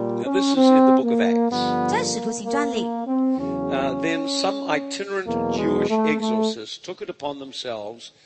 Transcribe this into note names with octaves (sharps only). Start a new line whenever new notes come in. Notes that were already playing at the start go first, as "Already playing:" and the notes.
Already playing: A#2 G3
C#4
C4
A#3
G2 D3 F3 B3
A#3
A#3
A#3
C4
E2 C#3 F#3 C#4
E2 B2 F#3 A#3
G#3
A3
A3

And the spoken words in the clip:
Now this is in the book of Acts. 在使徒行传里，Uh, then some itinerant Jewish exorcists took it upon themselves